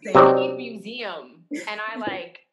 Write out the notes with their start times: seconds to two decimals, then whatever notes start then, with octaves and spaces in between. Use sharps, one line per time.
0.15 C3 F#3 C4 D#4 D5